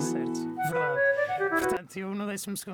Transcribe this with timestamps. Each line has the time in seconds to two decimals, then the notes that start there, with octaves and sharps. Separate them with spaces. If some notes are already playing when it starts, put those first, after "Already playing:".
Already playing: E3 B3 F#4 A4
0.57 F#5
0.72 B4
0.95 C#5
1.16 D5
1.28 F#5
1.39 G4
1.51 E4
1.61 F#4 B4